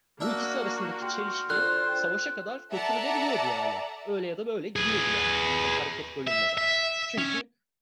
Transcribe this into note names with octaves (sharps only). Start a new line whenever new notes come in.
A#3 D4 F#4 E5
F#4 G5 C6 F6
D3 F4 C5 F#6
A4 D5 E5 F#5 A5 A#5
G#4 B4
E5
E5
C#4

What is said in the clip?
Bu ikisi arasındaki çelişki savaşa kadar götürülebiliyordu yani. Öyle ya da böyle gidiyordu yani. Hani hareket bölünmeden. Çünkü